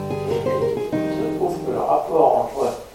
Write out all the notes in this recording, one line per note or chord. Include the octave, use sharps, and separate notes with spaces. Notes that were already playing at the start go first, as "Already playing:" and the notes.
Already playing: G2 D3 G3
G#4
A#4
C5
A#4
G#4
F2 D#3 G3 D#4